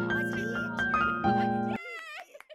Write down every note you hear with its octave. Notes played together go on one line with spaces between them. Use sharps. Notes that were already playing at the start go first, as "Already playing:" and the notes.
Already playing: A#2 F3 G#3 F6
G6
G6
F6
G6
D#6
F6
A#2 G#3 G5